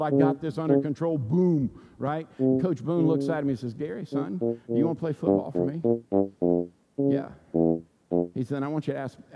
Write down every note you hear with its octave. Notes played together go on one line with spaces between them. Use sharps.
C#3
C#3
C3
C#3
C#3
A#2
A#2
G2
F2
A#2
G2
F2
C#3
E2
F2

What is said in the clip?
I got this under control. Boom, right? And Coach Boone looks at him. He says, Gary, son, do you want to play football for me? Yeah. He said, I want you to ask,